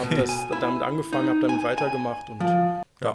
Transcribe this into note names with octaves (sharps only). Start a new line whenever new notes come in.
B2
G#5
E4
D#4
G#5
G#5
F3